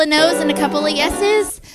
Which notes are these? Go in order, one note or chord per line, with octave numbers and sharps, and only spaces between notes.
E2 D4 G#4 B4 C#5 G5
G3 D#4 B4 B5
G4 F#5 A#5
G#3
C#4 D4 E5 F5
D4 F4 F#4